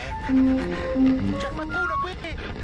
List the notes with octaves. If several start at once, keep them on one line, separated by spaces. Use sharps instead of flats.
A5
C4
F3
C5
C4
G2
C#5
D#4
F6
C#6